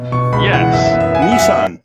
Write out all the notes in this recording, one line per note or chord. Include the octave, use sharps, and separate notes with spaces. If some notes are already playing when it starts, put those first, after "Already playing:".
Already playing: B2
B2 C#6
C#2 B5
E3 F#5
F#2 E5
E5
B3
E5
B3 G#5
F#5
F#3 E5
F#5